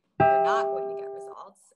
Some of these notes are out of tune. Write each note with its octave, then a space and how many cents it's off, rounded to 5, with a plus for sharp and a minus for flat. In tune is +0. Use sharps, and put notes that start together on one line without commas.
G4 +25 E5 -20